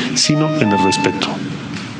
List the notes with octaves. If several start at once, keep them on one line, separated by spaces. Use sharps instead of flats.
D#5
A5